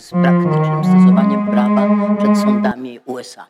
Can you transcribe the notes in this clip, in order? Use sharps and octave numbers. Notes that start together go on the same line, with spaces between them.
F3
D#3
F#3
G#3
G#3
G#3